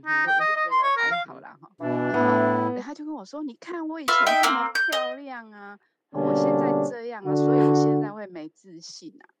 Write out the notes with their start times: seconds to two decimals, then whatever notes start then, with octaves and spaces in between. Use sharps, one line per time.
0.06 D#4
0.27 G5
0.40 D#5
0.56 D#5
0.71 C6
0.82 C#5
0.97 A#4
1.11 F5
1.81 B2 E3 D4
2.14 A2 B3 E4
4.08 F4 B4 E5 F6
4.26 D#4 E5 G5
4.43 A#3 C4
4.75 G6
4.92 D#5
6.14 B2 D3 G3 A#3 C#4 D4
7.25 D3 F#4